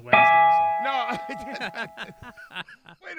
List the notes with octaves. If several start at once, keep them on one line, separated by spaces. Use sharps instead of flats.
E5 G#5 D6